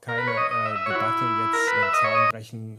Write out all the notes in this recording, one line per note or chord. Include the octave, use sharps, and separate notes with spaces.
A#4
B4
C#5
D#5
D#5
E5
E5
F#4 C#5
E4
A#4
B4
E5
D#5
C#5
D#5